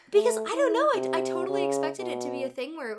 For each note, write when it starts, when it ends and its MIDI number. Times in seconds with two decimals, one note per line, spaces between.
0.14 0.43 57
0.53 0.84 64
0.95 1.49 48
1.49 1.89 49
1.99 2.47 47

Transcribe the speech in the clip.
Because I don't know, I, I totally expected it to be a thing where it